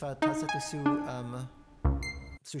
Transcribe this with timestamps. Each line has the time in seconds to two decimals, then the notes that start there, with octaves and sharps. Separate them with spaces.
0.22 D#4
0.49 G#5
0.86 D4
1.85 C#2
2.03 C7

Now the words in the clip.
war tatsächlich zu, ähm, zu